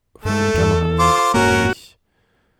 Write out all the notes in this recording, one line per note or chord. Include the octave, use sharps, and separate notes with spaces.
G2 G#3 A3 A4
E2 E3
F4 C5 D6
E1 G#2 A#3 C#4 F#4 A#4